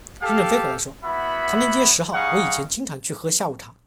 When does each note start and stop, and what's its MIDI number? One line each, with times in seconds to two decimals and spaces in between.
0.21 0.75 67
0.21 0.75 69
0.21 0.75 77
1.03 1.94 59
1.03 1.94 64
1.03 1.94 66
1.03 1.94 76
1.03 1.94 83
2.13 2.60 55
2.13 2.60 63
2.13 2.60 68
2.13 2.60 77
2.13 2.60 78
2.13 2.60 85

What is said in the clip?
任正非回答说：“唐宁街十号，我以前经常去喝下午茶。